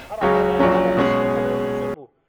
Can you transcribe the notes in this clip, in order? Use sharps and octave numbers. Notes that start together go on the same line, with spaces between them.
C#2 C#3 F#3 C#4
A#1 A#2 F#3 C#4
B2 G#3 C#4 G#4